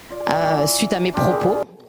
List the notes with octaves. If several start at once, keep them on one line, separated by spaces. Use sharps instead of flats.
F4 D5
E3
D4 F4 G4 G#4
A#2 D3 G#4 B5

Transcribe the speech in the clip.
euh, suite à mes propos.